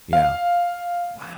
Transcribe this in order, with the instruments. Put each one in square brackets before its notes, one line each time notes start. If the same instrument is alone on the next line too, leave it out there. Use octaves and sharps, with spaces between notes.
[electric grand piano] F5